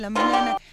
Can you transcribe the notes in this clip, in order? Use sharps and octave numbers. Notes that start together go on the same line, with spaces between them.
D3 G3 B3 D#4 F4
G4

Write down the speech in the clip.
la mañana.